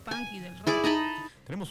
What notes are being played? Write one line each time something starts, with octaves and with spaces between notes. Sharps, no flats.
G#5
E4 G#4 D5 D6
D#4 D#5 A5 B5